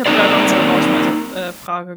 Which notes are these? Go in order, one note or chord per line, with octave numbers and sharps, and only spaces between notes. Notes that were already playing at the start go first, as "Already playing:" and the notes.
A#3 C4 D#4 G#4 C5 D5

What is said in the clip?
habe gerade unsere Rausschmeißer-Frage